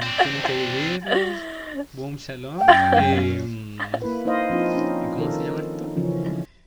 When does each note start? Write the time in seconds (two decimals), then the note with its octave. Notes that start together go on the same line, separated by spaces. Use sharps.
0.02 C4 D4
2.59 F#2 C#4 G5
4.02 A#3 E4 B4
4.25 A#3 D#4 E4 C5 D#5 F5
4.50 F3 C4 D4 D#4 F4
4.75 C#4 D#4
5.18 D#3 D#4 A4 A#4
5.96 C#3 E3 F3 C#4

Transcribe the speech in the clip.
tienen que vivir. Boom, shalom. Mm, ¿y cómo se llama esto?